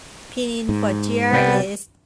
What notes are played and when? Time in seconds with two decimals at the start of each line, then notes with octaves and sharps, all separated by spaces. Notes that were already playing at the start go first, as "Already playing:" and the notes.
0.69 G#2
1.32 C2 G3 B3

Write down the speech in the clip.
Pinyin for jia is